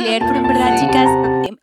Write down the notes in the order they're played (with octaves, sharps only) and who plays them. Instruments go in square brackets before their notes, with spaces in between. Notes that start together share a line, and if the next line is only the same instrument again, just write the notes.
[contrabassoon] A#2 [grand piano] A5
[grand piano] A5
A5
F#5
[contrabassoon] C#3
[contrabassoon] C3 [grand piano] A5
[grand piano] A#5
A5